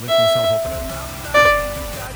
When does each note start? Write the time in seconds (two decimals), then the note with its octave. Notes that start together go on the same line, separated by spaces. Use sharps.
0.09 E5
1.34 D5